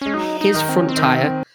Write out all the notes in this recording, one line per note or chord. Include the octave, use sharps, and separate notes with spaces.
G#3 C#4
F#3 D#4
D#4
D#3
C4
C#4
C4
D#3